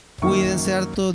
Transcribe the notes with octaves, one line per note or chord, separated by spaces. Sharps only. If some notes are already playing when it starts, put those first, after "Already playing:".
F#2 D#3 F#3 A#3 C#6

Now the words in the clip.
cuídense harto.